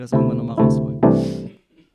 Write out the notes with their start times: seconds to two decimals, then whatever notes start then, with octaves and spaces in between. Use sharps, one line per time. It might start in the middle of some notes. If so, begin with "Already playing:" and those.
0.12 D2 C3 A3 E4
0.58 D2 C3 A3 E4
1.03 C2 C3 E3 A3 D4